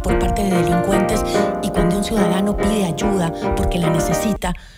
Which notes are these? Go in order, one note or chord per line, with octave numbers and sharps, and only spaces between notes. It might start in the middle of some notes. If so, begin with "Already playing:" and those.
Already playing: D4 F4
A#2 F3 A#3
A#2 F3 A#3
D4 F4
A#2 F3 A#3 D#4 G4
C4
G2 F3 G#3 D4
G2 F3 G#3
G2 F3 G#3 C4
G2 F3 G#3
A#2 G3 A#3 D4
A#2 G3 A#3
A#2 G3 A#3 C4 D#4
D4 F4
D#4 G4